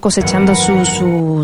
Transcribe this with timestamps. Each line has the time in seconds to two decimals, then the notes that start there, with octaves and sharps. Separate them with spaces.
0.20 G#1 F#2 E3 A#4 B4 F#5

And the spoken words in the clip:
cosechando su, su,